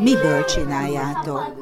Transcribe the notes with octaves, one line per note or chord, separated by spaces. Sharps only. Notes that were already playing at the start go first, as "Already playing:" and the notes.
C5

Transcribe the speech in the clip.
Miből csináljátok?